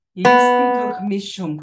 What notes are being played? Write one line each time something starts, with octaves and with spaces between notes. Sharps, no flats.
B3